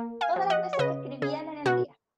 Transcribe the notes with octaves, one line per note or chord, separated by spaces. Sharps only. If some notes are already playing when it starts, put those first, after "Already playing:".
Already playing: A#3
F5 G#5
F3
D#5 F#5
C#5
C#3 B4 D#5
C#3 G#4
B2 F#4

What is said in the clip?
todas las veces que escribían en el día,